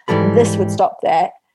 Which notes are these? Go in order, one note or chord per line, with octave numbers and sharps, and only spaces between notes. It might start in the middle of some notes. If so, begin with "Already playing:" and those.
G#2 E3 G3 A4 B5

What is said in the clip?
This would stop that.